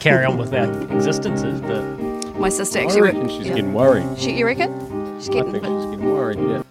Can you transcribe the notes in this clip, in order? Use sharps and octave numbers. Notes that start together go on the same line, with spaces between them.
C3 D#3 A#3
C#3 G#3 D#4 G4 A#4
C#3 G#3 D#4 G4 A#4
C#3 G#3 D#4 G4 A#4
C#3 G#3 D#4 G4 A#4
A#3 D#4 G4
A#3 D#4 G4
A#3 D#4 G4
A#3 D#4 G4
C3 G3 C#4
C3 G3 C#4
C3 G3 C#4
C3 G3 C#4
G#3 D#4 G4
G#3 D#4 G4
G#3 D#4 G4
G#3 D#4 G4
C3 D#3 A#3 D#4 G4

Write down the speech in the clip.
carry on with our existences, but My sister actually. I actually. reckon she's getting worried. She, you reckon? She's I getting a think bit she's getting worried, yeah.